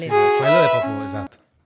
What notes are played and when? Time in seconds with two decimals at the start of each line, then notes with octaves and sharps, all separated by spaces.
0.11 F#4 G#4
0.45 B4 E5
0.82 C#4